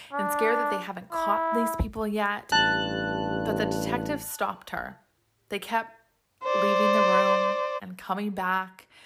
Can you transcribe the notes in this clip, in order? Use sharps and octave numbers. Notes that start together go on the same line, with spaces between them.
D4
E4
A1 G2 A5 F#6
C5 D5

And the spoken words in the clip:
and scared that they haven't caught these people yet. But the detectives stopped her. They kept leaving the room and coming back.